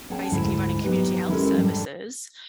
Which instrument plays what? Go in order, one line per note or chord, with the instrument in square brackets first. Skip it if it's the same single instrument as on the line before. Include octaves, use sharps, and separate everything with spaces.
[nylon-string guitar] C#4 G#4 C#5 F#5 G5 A5
D2 G#2 G#3 E4
F#3 B3 D#4 G4 B4
G#3 C#4 E4 G4 A4 A#4
G#2 G3 D4 A5